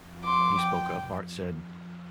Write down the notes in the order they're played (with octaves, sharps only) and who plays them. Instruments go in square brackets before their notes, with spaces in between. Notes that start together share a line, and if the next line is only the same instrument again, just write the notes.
[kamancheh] C6 D6
G5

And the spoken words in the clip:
he spoke up. Bart said,